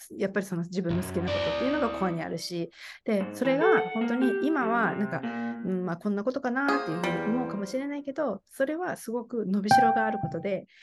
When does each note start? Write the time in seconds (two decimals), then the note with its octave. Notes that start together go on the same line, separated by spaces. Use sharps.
0.90 C2 F#2
1.28 E4 D5
3.21 G#2
3.45 E3
3.61 A4
3.78 F#5
4.01 A#3
4.22 G4
4.62 F#2
4.85 C3
5.23 A#2
6.68 A#3 G#4 C5
7.04 E2 G3
9.71 G5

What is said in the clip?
やっぱりその自分の好きなことっていうのがコアにあるし、で、それが本当に今はなんか、うん、まあこんなことかなっていうふうに思うかもしれないけど、それはすごく伸びしろがあることで、